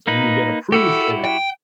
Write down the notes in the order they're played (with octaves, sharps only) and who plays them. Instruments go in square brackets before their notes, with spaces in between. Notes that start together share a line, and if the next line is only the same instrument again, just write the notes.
[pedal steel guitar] A#3 D#4 B4
[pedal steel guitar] E4 F#4 G4 [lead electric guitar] A4
[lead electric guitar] G5